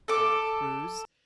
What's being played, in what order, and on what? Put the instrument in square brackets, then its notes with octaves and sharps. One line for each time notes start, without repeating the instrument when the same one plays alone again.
[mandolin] A4 D6